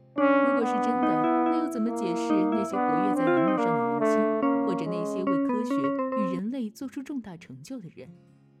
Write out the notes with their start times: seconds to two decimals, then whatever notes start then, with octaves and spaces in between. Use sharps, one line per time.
0.18 C#4 D4
0.61 B3
1.03 D#4
1.24 E4
1.46 E4
1.88 A#3
2.30 D#4
2.52 E4
2.73 B3 D4
3.15 C4
3.27 F4
3.37 E4
3.48 D#4
3.58 A#3 D4
4.00 A3
4.42 A#3 C#4
4.85 G#3
5.27 C#4
5.49 B3
5.70 C#4
5.84 C#4
5.99 C4
6.12 C4